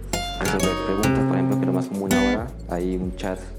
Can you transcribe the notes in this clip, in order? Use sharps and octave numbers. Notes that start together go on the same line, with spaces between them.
F5
C#3 F#3
D#4 C#5
C3
B3